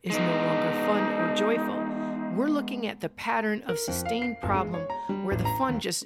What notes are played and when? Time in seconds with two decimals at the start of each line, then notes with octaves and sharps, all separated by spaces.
0.10 G#3 B3 D#4
3.69 A#4
3.88 F2
4.05 F5
4.22 C7
4.43 G1
4.55 G#3
4.74 C#5
4.90 A#5
5.09 G3
5.31 A1
5.45 A#5
5.69 D#2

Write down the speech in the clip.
is no longer fun or joyful. We're looking at the pattern of sustained problem where the fun just